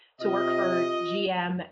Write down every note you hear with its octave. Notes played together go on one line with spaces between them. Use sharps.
C3 F4 D#5